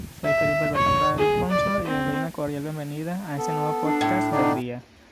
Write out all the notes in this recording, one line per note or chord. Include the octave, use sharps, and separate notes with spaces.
E5
C#5
G#4
D5
C4
B3 A4
D4
A2
D3 D4 D#4 D5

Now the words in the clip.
Soy Felipe Alberto Andrade Alfonso y les doy una cordial bienvenida a este nuevo podcast del día.